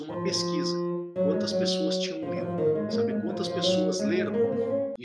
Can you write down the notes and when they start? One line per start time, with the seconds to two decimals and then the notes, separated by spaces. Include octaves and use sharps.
0.09 F3
0.27 F3
1.16 F#3
1.33 G#3
1.51 F#3
2.22 F3
2.36 F#3
2.40 F3
2.58 D#3
2.75 G#3
2.89 G#3
2.93 A#3
3.10 G#3
3.29 F3
3.46 F3
3.64 F#3
3.99 G#3
4.16 G#3
4.34 A#3
4.44 C4
4.52 A#3
4.61 C4
4.70 C#4